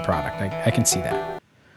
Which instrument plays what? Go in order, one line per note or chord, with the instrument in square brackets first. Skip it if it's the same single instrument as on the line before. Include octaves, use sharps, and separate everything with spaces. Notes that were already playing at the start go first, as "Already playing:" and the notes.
Already playing: [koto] E3 [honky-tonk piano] E4
[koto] D4
E3
E3
[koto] E3 [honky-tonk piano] F4
[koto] E3 [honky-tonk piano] F#4
[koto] D4 [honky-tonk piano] G4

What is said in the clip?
product. I, I can see that.